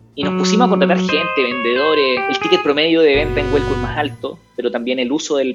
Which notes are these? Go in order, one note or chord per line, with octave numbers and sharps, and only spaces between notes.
F#3
C5 D#5
C#5
C5
G4
G#4
F#1 A#2 B3 F#4